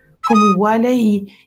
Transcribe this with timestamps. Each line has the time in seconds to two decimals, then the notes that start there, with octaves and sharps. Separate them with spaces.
0.24 E6
0.29 G#5
0.34 D#6